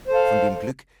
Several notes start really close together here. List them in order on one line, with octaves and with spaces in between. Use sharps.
C5 A4 F5